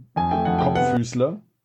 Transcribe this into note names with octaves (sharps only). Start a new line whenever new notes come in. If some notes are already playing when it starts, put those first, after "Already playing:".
F2 G#5
A3 G5
F2 F#5
C3 G5
B3 F#5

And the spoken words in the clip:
Kopffüßler,